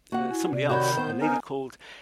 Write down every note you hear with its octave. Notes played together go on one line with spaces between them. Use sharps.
A#3 F#4 F#5
E4 G#5
C3 D5
D#3 F#4 C#5 D5 B5 G6
B3 C5
D#4 A#4 G#5